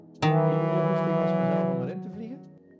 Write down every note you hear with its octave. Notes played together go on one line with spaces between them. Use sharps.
D#3 E3 F#3